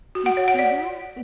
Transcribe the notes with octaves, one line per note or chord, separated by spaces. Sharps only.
F#4
F#5
C#5
F#5
D5